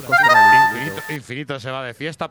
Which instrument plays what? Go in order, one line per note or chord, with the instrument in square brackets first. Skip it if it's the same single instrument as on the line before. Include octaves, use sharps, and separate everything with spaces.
[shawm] F5
G5
A#5
D#5
A5